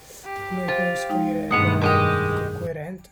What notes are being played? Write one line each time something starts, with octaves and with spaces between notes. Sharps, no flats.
G4
F4 C5
G#3 D#4 G5
G2 B2 D#3 G#3 A3 B3 F#5 D#6
F2 G#3 G4 A#4 D#5 F#5 D6